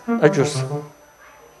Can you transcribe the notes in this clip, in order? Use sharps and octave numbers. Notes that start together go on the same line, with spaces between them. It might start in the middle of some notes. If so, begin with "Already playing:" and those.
A#3
G3
D3
C3
D3